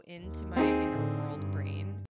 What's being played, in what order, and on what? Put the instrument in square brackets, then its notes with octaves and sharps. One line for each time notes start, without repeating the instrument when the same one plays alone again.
[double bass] D#2
[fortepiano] C4 D#4 G#4
[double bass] A2 D3
G2